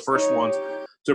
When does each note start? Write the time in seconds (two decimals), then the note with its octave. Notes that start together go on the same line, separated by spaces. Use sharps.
0.12 D#4 C#5
0.47 G4